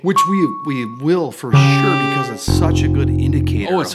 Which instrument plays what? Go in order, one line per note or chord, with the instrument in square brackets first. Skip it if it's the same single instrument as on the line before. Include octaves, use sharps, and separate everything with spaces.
[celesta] C#6
[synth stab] C#3 [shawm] G4
[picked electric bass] F1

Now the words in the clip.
Which we we will for sure because it's such a good indicator Oh, of it's